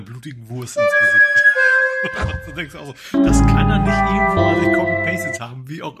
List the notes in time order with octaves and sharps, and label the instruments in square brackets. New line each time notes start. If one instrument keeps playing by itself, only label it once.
[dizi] D5
G#6
C5
[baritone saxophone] G3 [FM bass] C#4 [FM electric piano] E4
[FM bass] A1 [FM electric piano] A2 D3 [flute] G#4
[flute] E5 [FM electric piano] G5 D6
[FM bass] G2 [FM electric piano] E4 F4 C5 [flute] E5